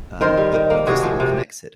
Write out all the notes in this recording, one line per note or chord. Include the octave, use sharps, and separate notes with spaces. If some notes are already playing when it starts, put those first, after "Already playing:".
D#3 A#4 C5
G3
D#3
A#3
C3 F#4 G#4
F3
C3